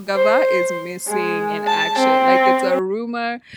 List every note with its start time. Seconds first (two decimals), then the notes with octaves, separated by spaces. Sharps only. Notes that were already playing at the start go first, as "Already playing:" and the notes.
0.16 C5
1.08 G#3
1.67 A5
1.99 C4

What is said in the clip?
gava is missing in action. Like it's a rumor,